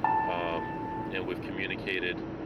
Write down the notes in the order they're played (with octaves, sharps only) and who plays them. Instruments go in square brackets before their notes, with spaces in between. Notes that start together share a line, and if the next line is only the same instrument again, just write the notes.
[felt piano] A5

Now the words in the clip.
um, and we've communicated